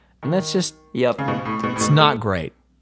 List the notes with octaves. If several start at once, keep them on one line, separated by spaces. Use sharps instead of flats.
D#3
C#3
B2
A2
B2
A2
B2
A3